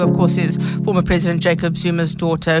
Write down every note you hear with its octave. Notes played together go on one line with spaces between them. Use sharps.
C#3 F3 G#3